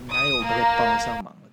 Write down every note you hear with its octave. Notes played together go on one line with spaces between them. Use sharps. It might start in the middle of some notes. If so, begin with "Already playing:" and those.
D#6
A#3